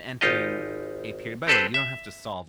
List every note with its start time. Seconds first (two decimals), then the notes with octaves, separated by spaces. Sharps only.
0.21 G#1 D#4 F4 G4 D#5
1.47 C4 G4 A4 B4 C5
1.74 E5